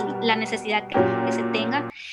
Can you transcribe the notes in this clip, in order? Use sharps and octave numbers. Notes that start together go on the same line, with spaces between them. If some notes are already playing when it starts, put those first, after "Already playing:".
Already playing: B2 G3 B3 F#4 A#4
A#2 F#3 A#3 C#4 G4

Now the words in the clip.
la necesidad que que se tenga.